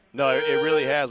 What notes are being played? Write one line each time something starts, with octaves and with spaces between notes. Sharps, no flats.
A#4 G5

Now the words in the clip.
No, it it really has.